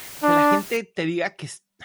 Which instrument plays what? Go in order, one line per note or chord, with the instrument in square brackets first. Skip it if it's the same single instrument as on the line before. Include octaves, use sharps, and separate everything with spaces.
[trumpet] D4